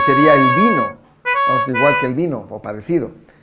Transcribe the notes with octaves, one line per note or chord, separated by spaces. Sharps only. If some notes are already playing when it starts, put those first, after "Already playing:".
Already playing: C#5
B4
C#5
B4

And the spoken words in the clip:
sería el vino, vamos que igual que el vino, o parecido,